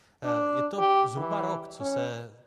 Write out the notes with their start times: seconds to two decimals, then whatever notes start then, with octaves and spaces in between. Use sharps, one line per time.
0.25 D4
0.78 G4
1.17 E3
1.80 C#4